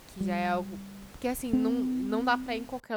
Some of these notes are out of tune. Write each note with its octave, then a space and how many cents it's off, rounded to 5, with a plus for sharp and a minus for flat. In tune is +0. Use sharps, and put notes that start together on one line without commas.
G3 +10
C4 -40